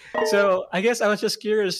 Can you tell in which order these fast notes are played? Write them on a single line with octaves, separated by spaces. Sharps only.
D#5 A#5 A4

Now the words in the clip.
So I guess I was just curious.